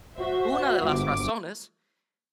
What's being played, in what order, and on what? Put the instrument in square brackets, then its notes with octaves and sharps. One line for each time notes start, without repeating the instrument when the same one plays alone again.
[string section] F#4 C5 E5
G1 D6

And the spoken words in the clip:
Una de las razones